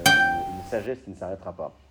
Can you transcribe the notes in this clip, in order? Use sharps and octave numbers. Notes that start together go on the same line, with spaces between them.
G5